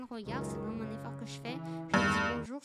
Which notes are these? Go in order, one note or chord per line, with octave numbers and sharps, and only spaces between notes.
C#2 F#2 D#3
C#3
E3
E2 G2 D#3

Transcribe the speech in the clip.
le regard, c'est vraiment un effort que je fais. Je dis bonjour,